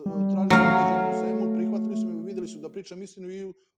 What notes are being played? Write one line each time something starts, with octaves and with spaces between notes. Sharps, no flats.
G3
F#3 A3 F5